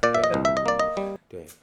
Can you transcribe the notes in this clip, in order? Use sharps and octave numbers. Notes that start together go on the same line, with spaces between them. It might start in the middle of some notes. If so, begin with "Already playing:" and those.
A#2 D5
E5
D#5
C2
E5
D#5
A#3 D5
D#5
G3